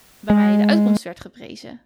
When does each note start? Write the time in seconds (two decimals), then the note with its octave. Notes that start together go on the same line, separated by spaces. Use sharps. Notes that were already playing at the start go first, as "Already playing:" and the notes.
0.30 G#3